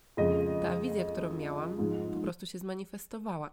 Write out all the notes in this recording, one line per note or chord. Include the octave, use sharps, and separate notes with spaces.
F2 C#3 G#3 D#5
G#2 F3 G#3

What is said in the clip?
ta wizja, którą miałam, po prostu się zmanifestowała.